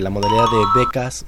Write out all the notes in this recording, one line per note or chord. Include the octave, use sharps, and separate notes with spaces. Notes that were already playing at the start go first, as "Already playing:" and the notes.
A#5
B5
D#6
C#6
E6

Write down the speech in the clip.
la modalidad de becas